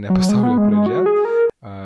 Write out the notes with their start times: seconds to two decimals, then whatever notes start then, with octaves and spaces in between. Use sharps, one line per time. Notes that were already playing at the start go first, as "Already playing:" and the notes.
0.10 F#3
0.29 G#3
0.43 B3
0.58 G#3
0.72 G#3
0.86 F#4
1.06 G#4
1.25 A#4